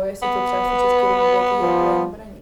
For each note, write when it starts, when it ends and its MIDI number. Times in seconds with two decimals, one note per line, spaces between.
0.22 2.03 59
0.68 1.54 71
1.60 2.11 53